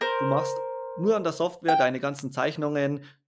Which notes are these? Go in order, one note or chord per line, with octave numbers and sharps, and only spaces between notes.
A#4 C5
G5